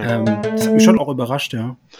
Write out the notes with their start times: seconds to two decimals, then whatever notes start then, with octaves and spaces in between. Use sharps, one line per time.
0.09 G3
0.26 G#3
0.43 A3
0.61 A3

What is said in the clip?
Ähm, das hat mich schon auch überrascht, ja.